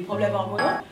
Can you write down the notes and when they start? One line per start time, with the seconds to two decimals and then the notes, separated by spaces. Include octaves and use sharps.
0.11 A2 G#3 C#5
0.58 E2 B2 E3 G5 G#6